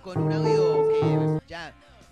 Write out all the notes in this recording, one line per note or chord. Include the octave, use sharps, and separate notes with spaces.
D#3
A4
A4
D#3